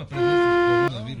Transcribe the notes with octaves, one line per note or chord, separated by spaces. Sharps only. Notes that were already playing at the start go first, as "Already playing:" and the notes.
F4